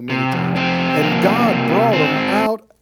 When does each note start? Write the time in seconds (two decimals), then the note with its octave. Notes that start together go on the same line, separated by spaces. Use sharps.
0.10 C3
0.33 F2
0.56 C3 C4
0.78 C3
1.01 F2 A#3
1.24 C3
1.47 C3
1.69 C3
1.93 D#3 C4
2.15 G#2